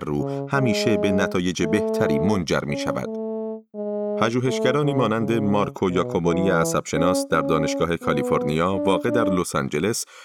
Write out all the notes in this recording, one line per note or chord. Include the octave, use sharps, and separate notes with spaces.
C#3
G#3
A3
C#4
A3
G#3
A3
C#3
C#3
B2
E3
C#4
C#4
B3
D4
D4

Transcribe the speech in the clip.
رو همیشه به نتایج بهتری منجر می شود. پژوهشگرانی مانند مارکو یاکوبونی عصبشناس در دانشگاه کالیفرنیا واقع در لس آنجلس